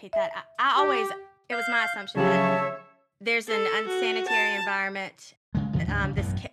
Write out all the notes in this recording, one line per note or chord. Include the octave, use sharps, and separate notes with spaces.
E5
G4
F5 G6
C#3 F3 F#3 G4 C#5 E5 A5
A4
F#4
A5
C#3 G#3
F#2 E3
C#2 G#2 G3 D4
C#3
A1 F#2 B2 E3